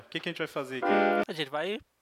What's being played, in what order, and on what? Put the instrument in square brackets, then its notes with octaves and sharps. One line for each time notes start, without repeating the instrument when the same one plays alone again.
[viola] G#3 D4 [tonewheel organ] F4 B4 F5 [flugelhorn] G4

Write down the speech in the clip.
O que, que a gente vai fazer aqui? A gente vai